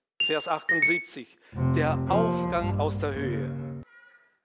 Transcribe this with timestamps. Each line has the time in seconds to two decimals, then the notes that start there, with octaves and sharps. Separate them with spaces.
0.20 F7
0.69 A#6
0.82 C#7
1.53 F1 C3
2.05 D#2 F3
2.53 A#1 G2
3.12 D#2 C#3